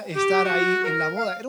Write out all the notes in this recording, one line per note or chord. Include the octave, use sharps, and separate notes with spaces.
G4
F#4
A#4
F5